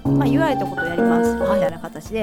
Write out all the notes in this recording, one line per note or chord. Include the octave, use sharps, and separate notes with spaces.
C#2
G5
F#6
A#3
C#5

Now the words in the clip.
まあ、言われたことをやりますみたいな形で。